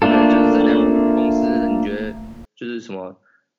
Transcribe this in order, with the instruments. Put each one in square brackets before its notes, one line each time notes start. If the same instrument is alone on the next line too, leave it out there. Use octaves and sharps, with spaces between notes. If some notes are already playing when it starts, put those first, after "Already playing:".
[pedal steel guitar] A3 A#3 D4 F4 A4